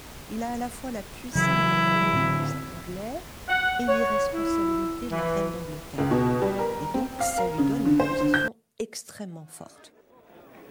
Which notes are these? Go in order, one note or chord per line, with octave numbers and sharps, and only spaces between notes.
C#3 E3 F#3 E4
A2 D3 C4
F#5
C#5
E4
E3
C#2
B2
G3
A#4
C4
F5
A#4
C#3
D3
C5
D3
G6